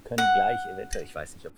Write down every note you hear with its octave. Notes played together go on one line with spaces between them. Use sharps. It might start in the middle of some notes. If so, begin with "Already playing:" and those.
F#5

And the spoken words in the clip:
können gleich eventuell, ich weiß nicht, ob